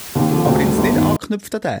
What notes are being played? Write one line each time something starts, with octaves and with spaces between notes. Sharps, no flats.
D#2
D3 F3
D2
D3 G3
G1
D#3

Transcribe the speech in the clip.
Aber jetzt nicht angeknüpft an den?